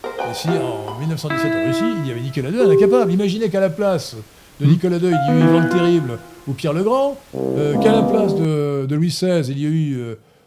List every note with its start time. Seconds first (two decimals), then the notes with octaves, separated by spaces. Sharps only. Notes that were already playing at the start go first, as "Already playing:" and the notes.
0.04 A#4 C5
0.19 B4 G5 G#5
0.48 E4 F4 G4
0.88 B5
1.30 E4
2.60 G4
5.12 F5
5.28 B3
5.41 E3
5.57 F#6
5.71 F4
7.33 C2
7.71 C#2 G#3 A#3 B3
8.08 G3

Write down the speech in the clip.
et si en 1917 en Russie, il y avait Nicolas II, un incapable. Imaginez qu'à la place de hmm. Nicolas II, il y a eu Ivan le Terrible ou Pierre le Grand, euh, qu'à la place de, Louis XVI, il y a eu euh,